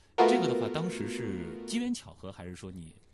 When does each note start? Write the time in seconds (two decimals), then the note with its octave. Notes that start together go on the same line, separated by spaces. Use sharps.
0.18 A3 B3 F4 F#4 A#4